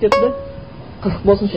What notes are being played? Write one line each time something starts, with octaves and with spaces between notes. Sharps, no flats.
C#5